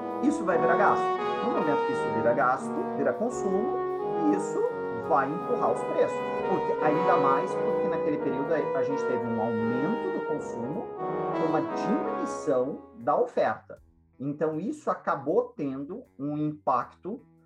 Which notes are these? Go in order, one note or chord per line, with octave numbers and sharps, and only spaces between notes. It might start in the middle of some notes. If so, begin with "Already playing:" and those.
Already playing: A#2 G#3 B3 E4
E2 B2 F#3 A#3 F#4
C#2 B2 G#3 B3 G#4
A#4
D#2 D#3 G#3
B2 A#3
C#2 C#3 G#3 F#4
E2 D#3 G#3 G#4
A#4
F#2 C#3 F#3
G#4
D#2 C#3 G#3 B3
B4
D#2 C#3 G#3 B3
A#4
E2 C#3 F#3 B3 B4
F#2 D#3 G#3 B4
E2 D#3 A#3 A#4
B4
B2 A#3 A#4
A#4
D#2 D#3 G#3
C#2 B2 A#3
G#4
E2 D#3 F#3 B3 F#4
E4
C#2 C#3 G#3 B3 D#4
C#4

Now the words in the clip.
isso vai virar gasto. No momento que isso vira gasto, vira consumo, e isso vai empurrar os preços. Porque ainda mais porque naquele período a gente teve um aumento do consumo com uma diminuição da oferta. Então isso acabou tendo um impacto